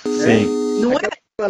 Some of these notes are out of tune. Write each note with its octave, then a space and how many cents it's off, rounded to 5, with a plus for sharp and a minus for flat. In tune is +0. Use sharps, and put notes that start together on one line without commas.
B3 +15 D#4 -45 G#4 +0